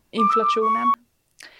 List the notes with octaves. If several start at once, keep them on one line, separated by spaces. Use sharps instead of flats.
D6
E6
D6
C#6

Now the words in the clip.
inflationen?